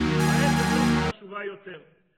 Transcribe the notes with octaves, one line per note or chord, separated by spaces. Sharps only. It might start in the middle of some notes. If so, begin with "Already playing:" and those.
Already playing: D#2 D#3 F#3 A#3
G#5
G#5